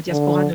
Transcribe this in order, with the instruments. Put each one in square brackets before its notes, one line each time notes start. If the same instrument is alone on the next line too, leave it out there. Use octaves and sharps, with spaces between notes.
[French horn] D3